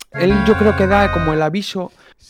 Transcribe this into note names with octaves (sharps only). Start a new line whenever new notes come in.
C#3 A3 C#5 F5
C#2 A3 C#5 F5 G5 B5
F2 C5 F#5
F#1 D#5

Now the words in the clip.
él yo creo que da como el aviso sí.